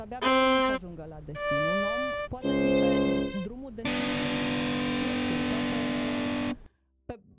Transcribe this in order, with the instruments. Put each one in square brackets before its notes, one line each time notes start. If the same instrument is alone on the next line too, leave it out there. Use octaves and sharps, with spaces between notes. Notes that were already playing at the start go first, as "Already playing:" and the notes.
[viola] C4
[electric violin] D5
[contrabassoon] C#2 [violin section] C5
[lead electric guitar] B3 D4